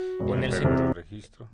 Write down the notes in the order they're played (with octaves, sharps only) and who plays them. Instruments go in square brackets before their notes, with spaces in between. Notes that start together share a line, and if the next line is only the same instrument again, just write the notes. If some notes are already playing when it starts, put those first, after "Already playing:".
Already playing: [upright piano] F#4
E1
E2 C3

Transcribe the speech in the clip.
pueden el perder el registro.